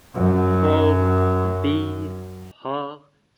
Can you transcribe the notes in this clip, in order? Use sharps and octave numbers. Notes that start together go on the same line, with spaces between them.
F#2 F#3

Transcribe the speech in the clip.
For vi har